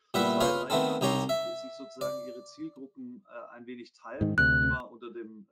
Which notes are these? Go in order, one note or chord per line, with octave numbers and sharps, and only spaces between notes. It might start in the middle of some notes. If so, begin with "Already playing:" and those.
A#2 G3 B3 E4 B4 E5
F4 G#4 B4 C#5 F5 C6
D#3 A3 B3 C4 A4
C2 D#4 G4 C#5 A#5 C6
E5
D5
G#2 D#3
D2 C3 F#6